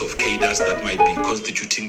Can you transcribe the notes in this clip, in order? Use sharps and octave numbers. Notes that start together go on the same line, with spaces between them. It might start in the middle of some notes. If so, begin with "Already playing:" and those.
F#4 B4
G#4 F5
A#4 C#5 D#5 E5
E4 D#5
G#4 A4 B4 G#5
D4 G#4